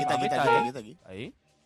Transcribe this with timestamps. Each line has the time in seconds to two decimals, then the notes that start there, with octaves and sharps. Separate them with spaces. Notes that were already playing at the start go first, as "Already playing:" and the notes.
Already playing: F#5
0.46 A#4 G#5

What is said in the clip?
está aquí, está aquí, está aquí, está aquí. Ahí.